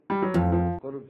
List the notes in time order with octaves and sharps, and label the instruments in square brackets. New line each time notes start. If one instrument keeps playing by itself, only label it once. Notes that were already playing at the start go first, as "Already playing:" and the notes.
[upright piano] G3
F#3
[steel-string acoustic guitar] F2 [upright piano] F3
[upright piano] F3